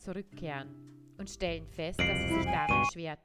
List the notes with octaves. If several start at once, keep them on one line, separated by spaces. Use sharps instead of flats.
E1 C2 F2 C7 D7 F#7
E4
G#5
C#2 G2 B2 C#6 D#7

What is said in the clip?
zurückkehren und stellen fest, dass sie sich damit schwer